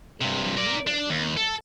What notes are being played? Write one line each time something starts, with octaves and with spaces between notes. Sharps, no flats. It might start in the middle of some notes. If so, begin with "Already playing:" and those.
G2 C3
A#4 D5
D4
D#2
A4